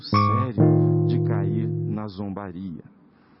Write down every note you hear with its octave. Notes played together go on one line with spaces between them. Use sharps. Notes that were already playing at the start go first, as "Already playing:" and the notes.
G#2 C#6 D6
A2 D#3 F4